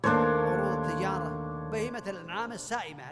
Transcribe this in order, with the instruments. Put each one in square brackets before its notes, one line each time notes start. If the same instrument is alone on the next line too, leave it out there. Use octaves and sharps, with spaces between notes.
[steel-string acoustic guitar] D#2 A3 A#3 [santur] D4 C5 C#5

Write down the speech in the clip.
عروض التجارة. بهيمة الأنعام السائمة